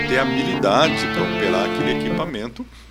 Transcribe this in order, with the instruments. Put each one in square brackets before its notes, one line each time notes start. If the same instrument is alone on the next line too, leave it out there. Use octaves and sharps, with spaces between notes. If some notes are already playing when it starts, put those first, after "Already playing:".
Already playing: [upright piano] D2 [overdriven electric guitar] A#3
[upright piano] C3
D2
[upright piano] A2 [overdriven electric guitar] A3
[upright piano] F3
F4
D3
F3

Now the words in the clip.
ter habilidade para operar aquele equipamento